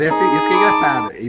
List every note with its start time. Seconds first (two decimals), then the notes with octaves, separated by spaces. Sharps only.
0.11 D#4 G#4
0.54 A5 B5 D6